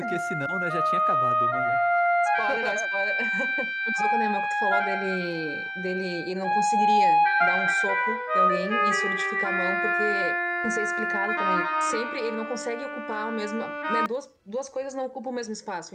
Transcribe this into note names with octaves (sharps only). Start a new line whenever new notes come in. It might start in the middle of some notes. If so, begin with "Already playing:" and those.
Already playing: F5
D#5
D#5
F5
G#5
G5
G#5
F5
G5
G#5
G5
F5
G5
G5
B4
D#5
D5
G#4
G4
G4
F4
F4
D#4
F4
D#4
D4
D#4